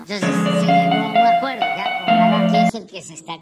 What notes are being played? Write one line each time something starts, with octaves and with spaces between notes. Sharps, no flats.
D3 F3 G#3 C#4 C#5
D5
F5
F#5
F5
F#5
F#5
F3 A3 D4 F5
D5
F5